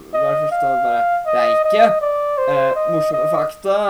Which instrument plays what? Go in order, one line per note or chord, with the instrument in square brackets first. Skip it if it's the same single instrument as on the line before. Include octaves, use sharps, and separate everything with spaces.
[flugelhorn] D#5
F5
D#5
D#5
D5
C5
D#5
D#5